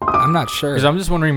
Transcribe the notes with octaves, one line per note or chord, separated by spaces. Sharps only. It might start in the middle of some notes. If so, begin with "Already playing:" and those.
C6
D#6
D6